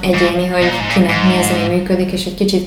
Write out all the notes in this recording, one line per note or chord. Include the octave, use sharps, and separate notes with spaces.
G#2
B2
A#2
G#2
A#2
G#2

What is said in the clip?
egyéni, hogy kinek mi az, ami működik, és egy kicsit